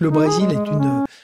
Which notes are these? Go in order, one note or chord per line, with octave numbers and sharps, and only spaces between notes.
D#4
G#4
G#3
G#3
G#3
C#4